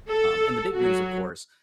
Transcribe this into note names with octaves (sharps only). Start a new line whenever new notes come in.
A4
F#3 F#4